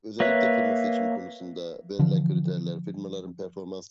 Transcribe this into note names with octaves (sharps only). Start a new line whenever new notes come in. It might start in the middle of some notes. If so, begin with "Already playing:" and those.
A#3 B4 C#5 E5 F#6
D3 E3 F3